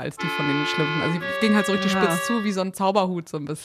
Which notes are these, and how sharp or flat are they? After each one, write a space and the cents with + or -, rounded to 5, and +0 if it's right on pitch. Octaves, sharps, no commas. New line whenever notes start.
D4 -45 F4 +10 A4 +0
G4 -10 C#5 +0 C#6 +0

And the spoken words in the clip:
als die von den Schlümpfen. Also die ging halt so richtig Aha. spitz zu, wie so ein Zauberhut so ein bisschen.